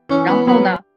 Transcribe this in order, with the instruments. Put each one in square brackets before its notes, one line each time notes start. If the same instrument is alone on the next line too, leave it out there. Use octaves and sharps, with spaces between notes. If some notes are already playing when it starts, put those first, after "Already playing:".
[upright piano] E3 [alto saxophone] C#4
[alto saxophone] B3
[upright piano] F#3 [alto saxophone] B3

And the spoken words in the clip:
然后呢。